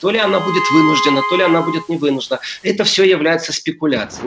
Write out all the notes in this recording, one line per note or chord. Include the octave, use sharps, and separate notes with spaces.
G#4 C6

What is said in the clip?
То ли она будет вынуждена, то ли она будет не вынуждена. Это все является спекуляцией.